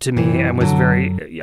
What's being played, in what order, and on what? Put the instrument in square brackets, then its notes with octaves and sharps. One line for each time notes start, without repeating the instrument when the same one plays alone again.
[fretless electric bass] F#2 [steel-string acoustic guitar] C3 E3
[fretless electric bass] F#2 [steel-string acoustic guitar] D3 F#3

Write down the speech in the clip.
to me and was very